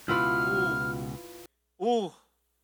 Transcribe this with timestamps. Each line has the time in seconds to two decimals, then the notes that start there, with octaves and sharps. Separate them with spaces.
0.08 C#2 B2 E4 F4 B4 F6